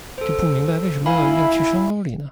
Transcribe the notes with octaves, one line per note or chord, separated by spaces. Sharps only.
A4 C5
E4 F5 G#5 B5